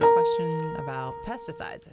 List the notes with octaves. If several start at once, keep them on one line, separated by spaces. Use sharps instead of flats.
A#4 A#5